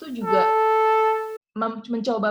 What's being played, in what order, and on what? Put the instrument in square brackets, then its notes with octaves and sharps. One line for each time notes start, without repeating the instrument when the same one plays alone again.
[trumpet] A4